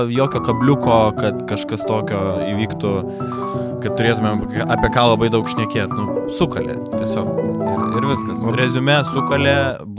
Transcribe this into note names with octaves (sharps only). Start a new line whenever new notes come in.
F#3 E6
D6
E2
C#6
C#4 B5
C#6
B2
D5
E2 F#5
F#3
B2 E5
F#3
D4
D4
E5
G3 D5
E3
G2 C#5
D5
D4
E5
G2 F#5
E3
B2
G3
B2 E6
D6
G3 C#6
B2 D5
B2
G3 D5
F#5
B2 G5
F#5
A2
B3
E3
F#5
A2
A5
B3
E3
E3
B3
D6
D4 C#6
B2
B2 D6
B5
D4 C#5
B4
D4
B2
B2 B4
D4
A2 C#5
G3
E3 C#5
B4
A2
B4
G3 E5
A5
G5
A2 C#6
D6
A2 C#6
B5
A2
C#6
B3
E4
C#6
E4 D6
E4
E3 E6
D6
B3
C#6
F#2 B5
C#5
E4
C#5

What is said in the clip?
jokio kabliuko, kad kažkas tokio įvyktų, kad turėtumėm apie ką labai daug šnekėti. Nu, sukalė, tiesiog. Ir, ir viskas. Rezume, sukalė,